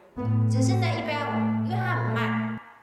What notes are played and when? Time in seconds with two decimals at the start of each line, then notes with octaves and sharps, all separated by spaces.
0.16 A2 B3
0.55 C4
0.92 A2 A#3
1.31 A3
1.68 A#2
2.06 A3